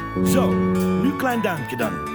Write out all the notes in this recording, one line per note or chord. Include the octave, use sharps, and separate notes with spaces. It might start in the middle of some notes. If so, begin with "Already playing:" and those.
F#2